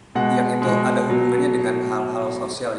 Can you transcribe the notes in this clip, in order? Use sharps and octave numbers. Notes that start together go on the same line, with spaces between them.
B2 G#3 F#5
B2 G#3
B2 F#3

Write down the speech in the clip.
yang itu ada hubungannya dengan hal-hal sosial